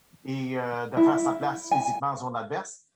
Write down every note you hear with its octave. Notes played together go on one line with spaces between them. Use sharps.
E4
G#5